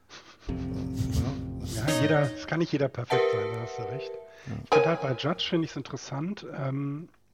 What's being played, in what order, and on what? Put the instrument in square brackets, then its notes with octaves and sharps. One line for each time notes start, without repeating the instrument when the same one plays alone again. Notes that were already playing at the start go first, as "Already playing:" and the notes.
[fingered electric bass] A1 F2 C3
[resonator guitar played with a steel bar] D#4 C#5 D#5
[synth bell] G4 A#4 B4 E5 F#5 A5
[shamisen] A#4 C#5 G#5